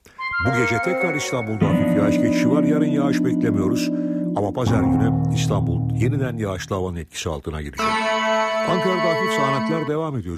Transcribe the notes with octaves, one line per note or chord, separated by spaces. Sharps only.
C6
F6
A#3
C#7
C4
F#3
F3 B3 D4 D#4
D#1 D#2 D#3 C4
A3 B5 C#7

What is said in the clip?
Bu gece tekrar İstanbul'da hafif yağış geçişi var. Yarın yağış beklemiyoruz. Ama pazar günü İstanbul yeniden yağışlı havanın etkisi altına girecek. Ankara'da hafif sağanaklar devam ediyor.